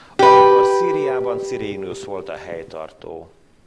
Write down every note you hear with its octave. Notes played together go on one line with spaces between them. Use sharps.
G4 B4